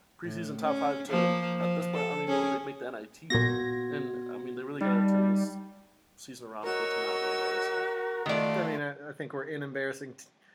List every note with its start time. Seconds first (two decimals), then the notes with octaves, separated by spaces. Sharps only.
0.23 A2
0.62 C#4
1.09 F3 A#3
1.59 F3
1.94 A4
2.28 C#4 G#4
3.30 A#2 B3 F#4 G#6 A#6
4.81 G3 D#4
6.63 F#4 A#4 C#5 D#5 E6
8.26 D#3 A3 F4 D5